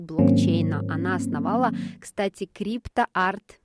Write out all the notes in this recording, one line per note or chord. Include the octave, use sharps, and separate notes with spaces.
G#2 D#3 F#3 A#3 C4 C#4